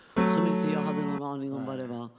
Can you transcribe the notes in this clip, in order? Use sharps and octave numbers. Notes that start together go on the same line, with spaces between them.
F#3 A3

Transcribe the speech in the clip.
som inte jag hade någon aning om vad det var.